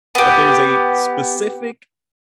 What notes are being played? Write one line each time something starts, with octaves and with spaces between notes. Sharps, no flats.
B3 G4